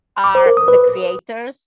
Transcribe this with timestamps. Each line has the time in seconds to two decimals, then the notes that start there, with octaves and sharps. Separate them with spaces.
0.24 D6
0.35 C5
0.46 A#4
0.57 D#6
0.68 B4